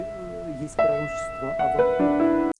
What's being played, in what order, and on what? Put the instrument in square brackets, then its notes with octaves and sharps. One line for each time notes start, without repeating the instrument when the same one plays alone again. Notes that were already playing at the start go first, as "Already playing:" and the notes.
Already playing: [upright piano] E5
E5
F#5
B4
D4
E4